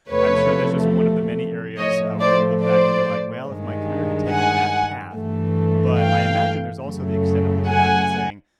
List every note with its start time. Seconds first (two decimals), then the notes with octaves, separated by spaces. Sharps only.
0.10 E2 C3 F3 A3 B4 C#5
1.78 A2 F3 A3 C#5 D#5
2.20 C5 D5
2.62 C5 D5
3.46 G2 D#3 G#3
4.30 F#5 G#5
5.14 G2 E3 A3
5.98 F5 G5
6.82 F#2 C#3 F#3 A3
7.66 F#5 G#5